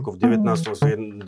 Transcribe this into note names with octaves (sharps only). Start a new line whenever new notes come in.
B3
A3
G#3
F3
E3
D3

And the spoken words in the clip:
ako v 19.